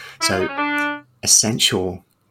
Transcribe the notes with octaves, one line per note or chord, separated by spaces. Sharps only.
E4
F4
D#4
C#4
D4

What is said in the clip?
so essential